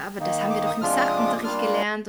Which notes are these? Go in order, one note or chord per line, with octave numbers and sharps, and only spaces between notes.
D#3 A#3 D#4
D6
D#6
C3 F3 G#3 D4 F4 F6
F6
D#6
D6
D#6
G3 A#3 D4 F4 F6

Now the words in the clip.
aber das haben wir doch im Sachunterricht gelernt